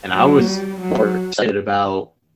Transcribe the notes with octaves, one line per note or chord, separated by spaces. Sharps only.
F#3
G3
F#3